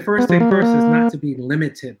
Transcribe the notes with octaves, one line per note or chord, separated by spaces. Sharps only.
B3
F3
A#3
G3
A#3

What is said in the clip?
first thing first is not to be limited